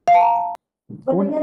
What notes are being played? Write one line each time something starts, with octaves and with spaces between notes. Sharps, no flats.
F5
A5
A#5